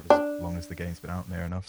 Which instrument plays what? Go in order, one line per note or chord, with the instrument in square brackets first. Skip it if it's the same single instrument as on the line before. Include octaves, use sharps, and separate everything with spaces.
[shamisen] D4